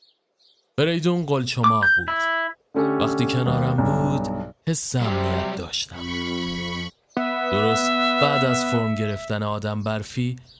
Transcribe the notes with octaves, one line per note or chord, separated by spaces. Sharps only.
D6
G6
E4
D3 A3 C#4 G4 A4
D#2 G3
B1 G2
C3 F#3 G3
F2 B5 C#6
B3 E5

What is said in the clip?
فریدون قلچماق بود. وقتی کنارم بود حس امنیت داشتم. درست بعد از فرم گرفتن آدم برفی